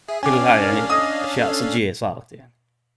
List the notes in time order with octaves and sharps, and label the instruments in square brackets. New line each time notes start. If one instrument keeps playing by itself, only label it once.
[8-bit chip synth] G#4 [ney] E5
[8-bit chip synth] C#4 D4 F5 [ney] G5 [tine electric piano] G#5 D6
[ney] A#4
[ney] D#5 [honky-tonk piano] D#6
[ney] A4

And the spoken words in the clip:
وكل هاي يعني أشياء صجية صارت يعني